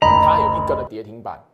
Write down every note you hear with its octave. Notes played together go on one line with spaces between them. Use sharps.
F#1 D2 D#5 A#5 B5